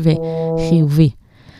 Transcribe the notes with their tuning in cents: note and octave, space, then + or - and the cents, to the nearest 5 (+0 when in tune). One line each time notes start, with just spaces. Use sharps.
E3 -20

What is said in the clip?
וחיובי.